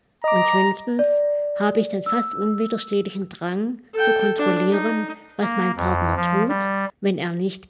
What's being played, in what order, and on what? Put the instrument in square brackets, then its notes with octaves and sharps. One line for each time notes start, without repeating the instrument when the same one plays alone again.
[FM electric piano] D#5 D6 [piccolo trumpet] A#5
[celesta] D5
E6
[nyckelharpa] A4 G5
D4
D#4
[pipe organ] A#3
F2
F3
G3